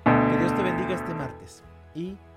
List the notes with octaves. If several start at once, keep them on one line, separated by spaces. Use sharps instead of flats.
D2 B2